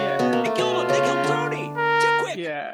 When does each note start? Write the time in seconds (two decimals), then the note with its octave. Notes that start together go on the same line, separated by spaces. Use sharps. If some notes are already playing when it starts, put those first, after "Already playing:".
Already playing: C#3 C#4 F#4
0.19 B2 B3
0.33 A#3
0.45 A3
0.58 B2 B3
0.71 F4
0.89 C#3 C#4
1.07 C#3 C#4
1.24 D3 D4
1.77 A#4